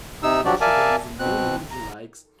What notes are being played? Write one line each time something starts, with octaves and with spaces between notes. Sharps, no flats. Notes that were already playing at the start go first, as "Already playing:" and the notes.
C3 D#4 E6
F3 F#3 D4 F#4 G4 D5
A#4 D5 E5 F5 G#5 A5
B2 C4 F#6
A#5